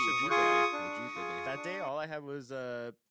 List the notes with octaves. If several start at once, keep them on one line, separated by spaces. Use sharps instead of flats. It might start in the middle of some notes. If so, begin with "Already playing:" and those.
Already playing: C#6 D#6
F4 G#4 C#6 D#6
D4
F4 G#4
D4